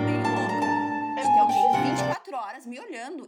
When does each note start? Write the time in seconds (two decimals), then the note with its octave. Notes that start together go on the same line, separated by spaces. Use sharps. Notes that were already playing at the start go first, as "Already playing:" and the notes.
Already playing: A2 F#3 A#3 D4
0.24 A5
0.36 A5
0.49 A#5
0.62 A5
1.24 G#5
1.49 G5
1.73 D2 C3 F3 A#3 F#5
1.98 D5